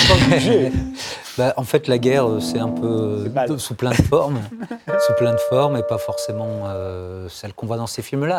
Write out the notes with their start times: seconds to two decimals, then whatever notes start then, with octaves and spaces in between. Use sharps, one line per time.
0.22 C4
1.84 A#2 D3 E3 B3
4.89 A#4 D5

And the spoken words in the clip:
obligé. Bah, en fait, la guerre, euh, c'est un peu sous plein de formes, sous plein de formes, et pas forcément euh, celle qu'on voit dans ces films-là.